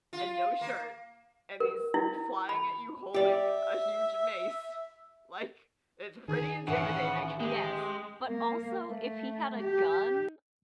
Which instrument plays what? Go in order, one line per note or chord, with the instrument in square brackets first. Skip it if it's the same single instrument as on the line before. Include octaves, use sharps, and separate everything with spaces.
[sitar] F4
A#3
[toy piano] A#4
E4
B5
[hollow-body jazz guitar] G4 D5 [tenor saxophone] E5
[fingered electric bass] D#3 [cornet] G#4
[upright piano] A1 [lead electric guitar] C#3 [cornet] F#5
[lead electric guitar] G#3 [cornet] G4
[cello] A#3
A3
G4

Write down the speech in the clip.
and no shirt and he's flying at you holding a huge mace like it's pretty intimidating Yes. But also, if he had a gun,